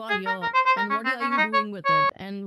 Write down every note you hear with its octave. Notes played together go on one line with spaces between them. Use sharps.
G#4
A#4
A#4
C5
C5
A#4
C#4
C4
C#4
C#4
D#4
C#5
C#5